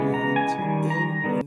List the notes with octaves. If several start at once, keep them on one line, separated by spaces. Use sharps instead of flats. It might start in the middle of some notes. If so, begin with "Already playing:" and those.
Already playing: C#3 E3 G#3 B3
A#5
G#5
D#3 G3
A#5
D#3 G3 B3